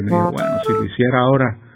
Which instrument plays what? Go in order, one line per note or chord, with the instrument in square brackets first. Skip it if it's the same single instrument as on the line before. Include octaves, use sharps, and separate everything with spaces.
[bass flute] F3
E5
A4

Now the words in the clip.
Y me dijo, bueno, si lo hiciera ahora,